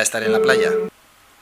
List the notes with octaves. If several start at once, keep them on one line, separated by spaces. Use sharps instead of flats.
F#3 G#3 A4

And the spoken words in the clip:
estar en la playa?